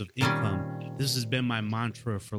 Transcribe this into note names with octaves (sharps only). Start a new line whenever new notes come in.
A#2 D#3 G3 C4 C#4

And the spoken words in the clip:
of income. This has been my mantra for